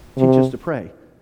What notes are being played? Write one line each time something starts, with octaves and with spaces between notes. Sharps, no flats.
C3